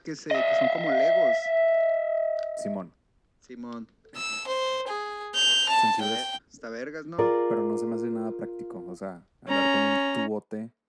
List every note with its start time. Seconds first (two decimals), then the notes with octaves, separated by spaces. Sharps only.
0.31 D#5 E5
4.16 E6
4.47 C5
4.87 G#4
5.35 G6 F7
5.69 A5
6.01 G5
7.18 F4 G#4 A#4 D5
9.48 C#4 A#5